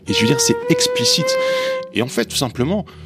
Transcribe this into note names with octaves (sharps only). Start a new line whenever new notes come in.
A#4
B4
C5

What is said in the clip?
Et je veux dire, c'est explicite. Et en fait, tout simplement,